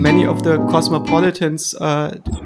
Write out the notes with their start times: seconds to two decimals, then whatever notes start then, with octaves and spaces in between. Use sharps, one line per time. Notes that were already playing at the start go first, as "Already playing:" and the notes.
0.06 A2 F#3 B3 D4 E4
0.56 B2 G#3 B3 D#4 G4
1.07 E3 D4 E4